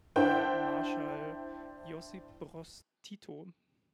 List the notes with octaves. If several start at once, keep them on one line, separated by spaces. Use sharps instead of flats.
D4 E4 C5 F#5 G5